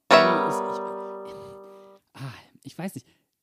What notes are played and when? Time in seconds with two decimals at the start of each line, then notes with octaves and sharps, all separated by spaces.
0.11 G3 B3 A#4 C#5 E5